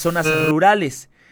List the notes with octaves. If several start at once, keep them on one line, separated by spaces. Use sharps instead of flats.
D#3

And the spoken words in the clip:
zonas rurales,